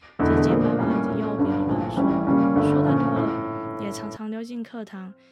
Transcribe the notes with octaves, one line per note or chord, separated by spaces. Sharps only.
E1 E2 D3 A3 E4
A#2 F3 A#3 D4
A2 G3 A#3 C#4
A#2 A3 C#4
G1 G2 D3
A#1 A2 F3
A1 A2 E3 G3 C#4
C#3 G3 A#3 C#4 F4
G1 G2 D3 A3
A#2 F3 C#4
A2